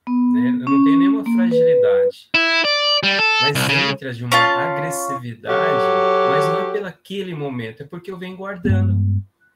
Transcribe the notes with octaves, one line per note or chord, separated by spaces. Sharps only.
B3
C#4
A#3
B4
E4
D5
G3
A4
C2
C#3
C#4 F4 A5
F#3 F#4 G4 A4 C#5
G2 G#3 B3